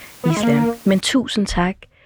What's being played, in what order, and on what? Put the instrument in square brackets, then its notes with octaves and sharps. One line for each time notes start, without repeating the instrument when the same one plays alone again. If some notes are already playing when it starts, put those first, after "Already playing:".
[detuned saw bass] B3
E4
G#3
A#3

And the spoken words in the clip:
i islam. Men tusind tak